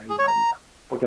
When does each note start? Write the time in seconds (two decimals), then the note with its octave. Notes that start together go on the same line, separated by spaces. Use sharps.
0.10 G#4
0.19 C#5
0.28 A#5